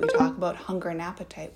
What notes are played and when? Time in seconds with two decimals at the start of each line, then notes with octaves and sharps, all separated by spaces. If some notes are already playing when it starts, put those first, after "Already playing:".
0.03 A#4
0.09 C5
0.14 A#4
0.20 C4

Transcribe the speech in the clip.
We talk about hunger and appetite.